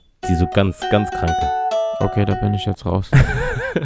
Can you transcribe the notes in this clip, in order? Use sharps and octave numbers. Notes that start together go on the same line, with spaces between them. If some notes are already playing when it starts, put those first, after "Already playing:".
F#4
D#5
F#4 G5
F#4
F#5
A4
D5 E5
F#4
F#4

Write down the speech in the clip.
Die so ganz, ganz kranke. Okay, da bin ich jetzt raus.